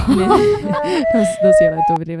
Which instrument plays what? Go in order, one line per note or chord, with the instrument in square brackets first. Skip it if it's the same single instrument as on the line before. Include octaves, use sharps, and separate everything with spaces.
[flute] F#4
G#4
D4
E5
D#5
G#5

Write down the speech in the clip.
nee, dat, is, dat is heel hard overdreven.